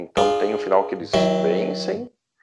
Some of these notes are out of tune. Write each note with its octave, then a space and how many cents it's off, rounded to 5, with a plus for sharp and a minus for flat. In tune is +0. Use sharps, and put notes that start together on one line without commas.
D4 +30 F4 +0 G#4 +0
D#3 +35 F#3 +0 E4 -5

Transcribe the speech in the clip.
Então tem um final que eles vencem,